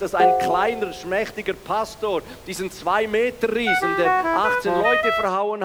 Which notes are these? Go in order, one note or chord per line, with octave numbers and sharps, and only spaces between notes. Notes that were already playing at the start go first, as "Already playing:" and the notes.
F#4 G#4 C5 F5 F#5
F#5
G4
F#4
E4
B4
F3
D#5
E5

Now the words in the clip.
dass ein kleiner, schmächtiger Pastor diesen zwei Meter Riesen, der 18 Leute verhauen